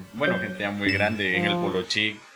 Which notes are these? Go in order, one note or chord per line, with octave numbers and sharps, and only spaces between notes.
F#3 G6
G2 E7
F3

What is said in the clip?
Bueno, gente ya muy grande, en el Polochic.